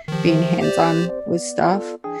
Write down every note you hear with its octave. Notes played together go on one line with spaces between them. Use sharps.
D#3 F3
G4 C5 D5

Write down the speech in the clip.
being hands on with stuff.